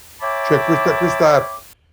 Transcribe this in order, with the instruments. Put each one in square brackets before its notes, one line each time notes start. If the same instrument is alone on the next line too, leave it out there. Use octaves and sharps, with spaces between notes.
[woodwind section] C#5 E5 G5 A5 B5 D6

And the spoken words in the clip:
Cioè questa, questa,